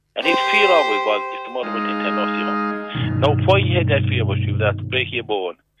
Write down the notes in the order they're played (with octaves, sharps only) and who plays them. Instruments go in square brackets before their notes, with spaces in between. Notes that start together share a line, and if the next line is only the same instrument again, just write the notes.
[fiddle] G4 C5
[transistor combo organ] G#3 D#4 F5
[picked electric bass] G2 B2 D#3